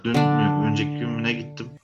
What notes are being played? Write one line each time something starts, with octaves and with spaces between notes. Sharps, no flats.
D3 D4